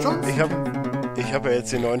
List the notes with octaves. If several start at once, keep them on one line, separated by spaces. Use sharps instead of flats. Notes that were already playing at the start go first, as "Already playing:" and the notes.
Already playing: D3
B2
C#3
D3
C#3
B2
C#3
B2
C#3
B2
B2
A2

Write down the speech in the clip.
Johnson ich hab- kämpfen. Ich habe ja jetzt den neuen